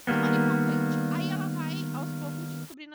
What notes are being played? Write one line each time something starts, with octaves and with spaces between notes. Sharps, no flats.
D#3 G3 A#3 B3